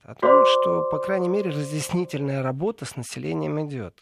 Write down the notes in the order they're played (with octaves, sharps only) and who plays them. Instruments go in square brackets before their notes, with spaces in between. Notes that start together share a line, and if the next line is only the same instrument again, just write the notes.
[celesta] F#4 C5 D5 C6 D6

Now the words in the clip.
О том, что, по крайней мере, разъяснительная работа с населением идет.